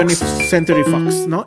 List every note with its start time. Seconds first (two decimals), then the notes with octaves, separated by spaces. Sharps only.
0.21 D2
0.40 D7
0.72 C5
0.86 E3
1.06 F#4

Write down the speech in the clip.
20th Century Fox, ¿no?